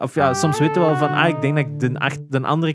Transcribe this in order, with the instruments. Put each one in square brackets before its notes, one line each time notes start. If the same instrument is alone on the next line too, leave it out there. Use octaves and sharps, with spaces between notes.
[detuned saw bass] F#2 [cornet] G4
[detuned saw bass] G2
[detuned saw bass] A#2 [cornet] A4
[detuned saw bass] D3
[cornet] F#4
D#4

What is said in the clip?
Of ja, soms weten we wel van, ah, ik denk dat ik de, de andere